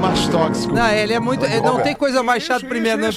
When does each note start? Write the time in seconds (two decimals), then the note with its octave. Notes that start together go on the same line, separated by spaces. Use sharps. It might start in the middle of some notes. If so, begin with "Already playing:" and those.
Already playing: G#1 G2 F3 A#3 F4
0.09 G#5
0.44 C2 A#2 G#3 C#4 F4 A#5
1.15 F1 D#2 C#3 A#5
1.52 G#5
1.64 G5
1.75 F5